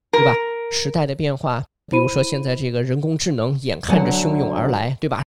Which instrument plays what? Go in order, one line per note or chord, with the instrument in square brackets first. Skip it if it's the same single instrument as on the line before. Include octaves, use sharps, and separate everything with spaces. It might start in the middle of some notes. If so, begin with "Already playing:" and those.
[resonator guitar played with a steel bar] A#4
[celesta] E4 C5 B5 D#7
[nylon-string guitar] D2 D3 F#3 F#5 G#5 A5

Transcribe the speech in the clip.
对吧？时代的变化，比如说现在这个人工智能眼看着汹涌而来，对吧？